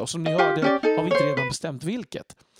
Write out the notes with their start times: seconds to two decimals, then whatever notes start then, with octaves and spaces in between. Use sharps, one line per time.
0.26 D#5
0.38 F4 G4 G5
0.62 C#4 G4 D5
0.83 D#4 A4
1.11 C5 C#5
1.37 B4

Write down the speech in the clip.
Och som ni hörde har vi inte redan bestämt vilket.